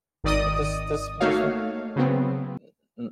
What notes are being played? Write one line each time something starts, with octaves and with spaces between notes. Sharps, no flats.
G#1 D#3 D5 D#5 D#6
A3 A#3 D#4 F#4 C#5 F5
C#3 F#3 B3 C4